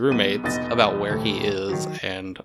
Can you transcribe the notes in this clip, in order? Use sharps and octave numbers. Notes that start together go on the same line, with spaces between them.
B1 B3 D#7
F1 A#1 B3 D#5 A6 A#6
D#1 A2 A4
D#3 F#3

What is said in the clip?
roommates about where he is and